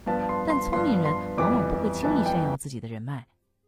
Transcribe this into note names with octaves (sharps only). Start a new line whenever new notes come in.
G2 F3 B3 A5
C6
C6
G2 F3 B3 C6
C6
F2 E3 G3 B3 D6
F2 E3 G3 B3 A5
G5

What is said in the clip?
但聪明人往往不会轻易炫耀自己的人脉，